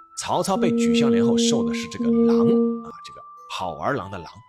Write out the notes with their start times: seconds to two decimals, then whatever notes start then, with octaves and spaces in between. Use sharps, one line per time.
0.56 A#3
2.00 A#3